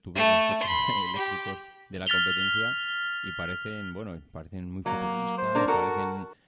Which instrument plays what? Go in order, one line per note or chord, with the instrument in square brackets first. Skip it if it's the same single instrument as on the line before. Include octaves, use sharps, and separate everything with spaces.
[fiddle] A3
B5 C6
G4
[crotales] F6 A6 B6 F7 G7
[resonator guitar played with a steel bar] F#3 [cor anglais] A#3
[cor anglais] C5
[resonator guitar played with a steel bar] A#3 D4 A#4
[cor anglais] F#4 [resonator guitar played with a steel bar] A4 A#4